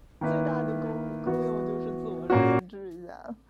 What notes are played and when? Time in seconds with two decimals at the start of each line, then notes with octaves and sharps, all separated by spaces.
0.21 D#3 A#3 E4 B4
1.26 E3 B3 F#4
2.30 A#2 A#3 C#4 F#4